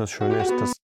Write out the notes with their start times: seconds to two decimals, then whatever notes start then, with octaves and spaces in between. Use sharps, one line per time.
0.21 F#4
0.31 G4
0.39 F#4
0.49 B3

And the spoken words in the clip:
das Schöne ist, dass